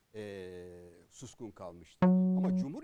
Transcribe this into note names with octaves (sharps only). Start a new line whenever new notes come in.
F#3